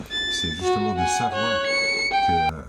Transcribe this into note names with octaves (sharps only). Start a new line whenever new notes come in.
A6
F#4
F#5 G#5
C#5 F#6
C#7
G5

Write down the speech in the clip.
c'est justement de savoir que